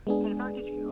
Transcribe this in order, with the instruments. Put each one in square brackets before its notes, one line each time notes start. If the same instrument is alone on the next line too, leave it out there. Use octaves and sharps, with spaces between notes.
[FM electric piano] G#3 B3 D4 G#4